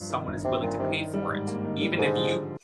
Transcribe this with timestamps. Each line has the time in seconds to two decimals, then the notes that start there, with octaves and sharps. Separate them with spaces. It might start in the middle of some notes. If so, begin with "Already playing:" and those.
Already playing: G2 F3
0.10 D#3
0.27 G1
0.45 G1 C3
0.62 G2 A#2
0.79 C3 D#3
0.97 D#3
1.14 G3
1.30 G#2
1.47 A#3
1.64 D#3
1.82 G3
1.99 G#2 D3
2.17 F3